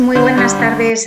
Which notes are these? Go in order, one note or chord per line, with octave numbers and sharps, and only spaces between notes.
D3 C5
G3
D3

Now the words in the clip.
Muy buenas tardes